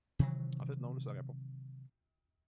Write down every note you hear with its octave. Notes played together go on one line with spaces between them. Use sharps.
C3 D#3 E3 F#3